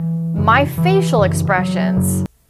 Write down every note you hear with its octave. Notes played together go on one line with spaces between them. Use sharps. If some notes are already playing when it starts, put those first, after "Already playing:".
Already playing: E3
F#2 C#3
E3
F#2 C#3
F#3
F#2 C#3